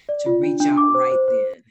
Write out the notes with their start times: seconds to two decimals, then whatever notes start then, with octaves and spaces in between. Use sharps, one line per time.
0.09 D5
0.26 F4
0.43 D4
0.60 D4
0.77 D6
0.95 C5
1.12 C5
1.28 C5